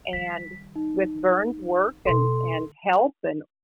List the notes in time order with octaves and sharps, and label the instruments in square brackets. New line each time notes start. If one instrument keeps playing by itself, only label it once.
[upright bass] D#3 G3 [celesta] B6
[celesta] D#4
[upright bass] B2 B3 [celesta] A4 C6